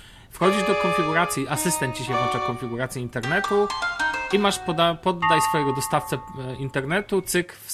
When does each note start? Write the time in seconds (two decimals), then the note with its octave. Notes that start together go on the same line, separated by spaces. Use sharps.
0.41 G#4 D5
1.52 D#4
2.07 F#4 D5
3.23 G4
3.44 D6
3.70 C6
3.82 F5
3.99 D#4
4.14 C5
4.30 F#4
5.22 A5 C#6 D#6 A#6 C7 F7
6.91 C#7